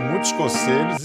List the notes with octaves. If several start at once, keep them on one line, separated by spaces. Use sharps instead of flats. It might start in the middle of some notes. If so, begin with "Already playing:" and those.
Already playing: A#3 D#4 G4 A#4
A#3 D#4 G4 A#4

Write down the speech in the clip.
muitos conselhos